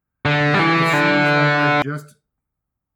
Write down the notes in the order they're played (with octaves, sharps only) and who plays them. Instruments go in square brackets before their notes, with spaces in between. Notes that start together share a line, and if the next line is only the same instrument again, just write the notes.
[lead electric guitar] D3
G3
E3
D3